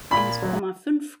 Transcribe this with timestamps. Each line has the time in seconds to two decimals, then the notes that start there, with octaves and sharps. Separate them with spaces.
0.11 A#2 B5
0.42 F#3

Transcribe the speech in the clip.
1,5